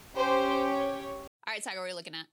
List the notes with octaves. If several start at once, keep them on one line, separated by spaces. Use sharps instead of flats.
C#4 G4 C5
C#5